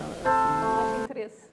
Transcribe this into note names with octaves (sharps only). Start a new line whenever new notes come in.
C3 A4 C5
A3